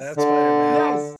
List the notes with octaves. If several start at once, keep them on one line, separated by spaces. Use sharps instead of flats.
D3